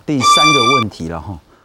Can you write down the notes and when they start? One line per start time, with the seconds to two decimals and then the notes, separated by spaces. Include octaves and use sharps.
0.23 D6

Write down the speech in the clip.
第三个问题了哈，